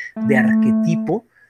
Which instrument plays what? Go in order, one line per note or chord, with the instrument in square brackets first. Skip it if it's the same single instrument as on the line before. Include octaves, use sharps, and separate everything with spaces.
[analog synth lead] A3